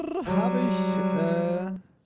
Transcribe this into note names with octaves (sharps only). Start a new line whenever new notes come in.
F#3 G3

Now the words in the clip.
habe ich, äh,